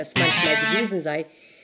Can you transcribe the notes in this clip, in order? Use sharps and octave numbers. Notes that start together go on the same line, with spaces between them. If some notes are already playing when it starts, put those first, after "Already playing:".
C3
F#4
G#3
F3
A3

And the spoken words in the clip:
es manchmal gewesen sei,